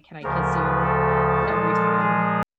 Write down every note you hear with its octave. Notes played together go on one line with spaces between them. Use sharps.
D2 C#3 F3 A#4
B4
A4
A#2 F3 G#3
G#4